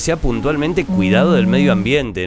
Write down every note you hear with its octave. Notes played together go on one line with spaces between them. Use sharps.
C#4
F#3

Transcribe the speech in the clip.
sea puntualmente cuidado del medio ambiente,